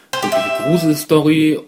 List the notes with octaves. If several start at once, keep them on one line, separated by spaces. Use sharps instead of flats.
C5
G4
E5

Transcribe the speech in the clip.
wirkliche Gruselstory.